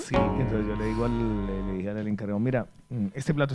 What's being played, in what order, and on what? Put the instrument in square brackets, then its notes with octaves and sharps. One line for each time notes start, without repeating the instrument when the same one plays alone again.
[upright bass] F#1 [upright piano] D2 G#2 [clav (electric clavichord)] F#3 C#4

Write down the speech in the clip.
Sí, entonces yo le digo al, le, le dije al encargado, mira, mm, este plato